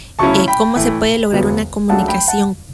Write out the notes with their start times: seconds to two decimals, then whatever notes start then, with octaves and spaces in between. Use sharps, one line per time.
0.19 D2 C#3 F#3 C#4 E4 A5 C#6
0.48 G5 B5
0.75 A2 E3 A3 E4
1.33 E1 E2 D3 F#3 B3
1.89 C#2 C#3 F#3 A3 D4 F#5 A5
2.08 G5 B5
2.28 F#5 A5